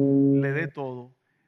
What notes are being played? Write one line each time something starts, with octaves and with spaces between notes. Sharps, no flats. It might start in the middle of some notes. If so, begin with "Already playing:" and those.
Already playing: C#3